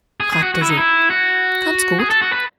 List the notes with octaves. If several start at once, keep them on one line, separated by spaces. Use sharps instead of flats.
G#4
G#4
F#4
F#4
E4
D#4
E4
F#4
G#4
A4
F#4
B4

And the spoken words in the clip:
fragte sie. Ganz gut.